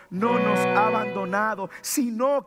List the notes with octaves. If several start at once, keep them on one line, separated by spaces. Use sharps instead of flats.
B2 F#3 B4